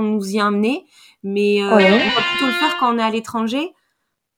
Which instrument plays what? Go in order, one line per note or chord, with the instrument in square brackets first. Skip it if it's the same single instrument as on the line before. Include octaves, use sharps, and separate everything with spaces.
[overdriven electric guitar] D#4
G#3
C4
B4
F4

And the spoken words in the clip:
nous y amenait. Mais on va plutôt le faire quand on est à l'étranger